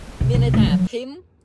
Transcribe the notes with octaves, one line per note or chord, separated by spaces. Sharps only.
C3
B1 C3
D2 B2
F3 F#3